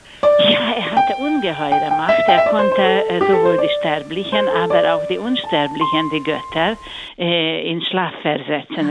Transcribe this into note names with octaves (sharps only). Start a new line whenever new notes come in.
D5
G5
G5
G5
E5
G5
E5
D5
C5
C5
A4
G4
A4
C5
D5
C5
A4
D5
A5
C6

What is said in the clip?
Ja, er hatte ungeheure Macht. Er konnte äh, sowohl die Sterblichen, aber auch die Unsterblichen, die Götter, äh, in Schlaf versetzen.